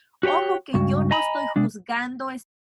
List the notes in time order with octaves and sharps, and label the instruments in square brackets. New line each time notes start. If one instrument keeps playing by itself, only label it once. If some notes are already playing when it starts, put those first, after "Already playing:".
[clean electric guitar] F#4 G4 B4 C#5 G5
C#2 G2 F#4
D#5 G#5 A#5 B5
C3 G#3 D4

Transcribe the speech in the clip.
Ojo que yo no estoy juzgando,